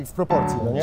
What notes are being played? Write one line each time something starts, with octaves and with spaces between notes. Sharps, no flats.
D2 D3 F#3 A5